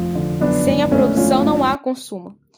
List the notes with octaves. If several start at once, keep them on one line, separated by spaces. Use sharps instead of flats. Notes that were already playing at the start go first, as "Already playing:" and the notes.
Already playing: F1 F2 F3
D3
F#2 B3 D4
G#1
G#1 A3 C#4
F3 C#4 F4
G#2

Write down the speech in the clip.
Sem a produção não há consumo.